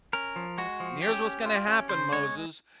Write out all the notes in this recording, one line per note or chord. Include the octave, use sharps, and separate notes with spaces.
C#4 A#4
F3
G#3 F#4
F3
C#4 G4
C#4
F4
C#4
C#3 C5
G#3 C#5